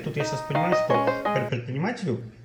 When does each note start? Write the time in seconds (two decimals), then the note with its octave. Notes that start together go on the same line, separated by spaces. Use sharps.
0.20 D#4
0.55 D#3 F5
0.72 D#5
0.90 G#3 C#4 C#5
1.07 C5
1.25 G#3 D#5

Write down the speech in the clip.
Тут я сейчас понимаю, что предпринимателю,